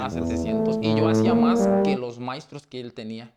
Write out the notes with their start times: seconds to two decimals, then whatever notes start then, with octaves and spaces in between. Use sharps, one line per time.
0.11 E2
0.44 A3
0.82 A2
1.25 A#3
1.59 G3